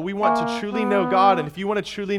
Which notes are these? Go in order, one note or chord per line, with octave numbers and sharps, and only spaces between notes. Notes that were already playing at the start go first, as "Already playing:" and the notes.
A#3 E5 G#5 C#6
B3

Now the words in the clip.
we want to truly know God. And if you want to truly